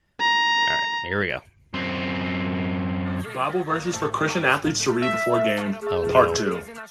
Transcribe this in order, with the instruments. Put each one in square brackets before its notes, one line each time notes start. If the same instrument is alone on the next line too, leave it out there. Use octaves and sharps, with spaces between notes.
[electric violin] A#5
[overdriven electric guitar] F#2 C4
[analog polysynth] E5
[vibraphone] G#4